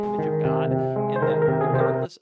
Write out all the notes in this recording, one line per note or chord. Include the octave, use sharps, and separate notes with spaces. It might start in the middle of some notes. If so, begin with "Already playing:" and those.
Already playing: G#3
D#3
C3
C3
G#3
C5
D#3 A#4
A#4
C3
G#4
C3 C5
A#4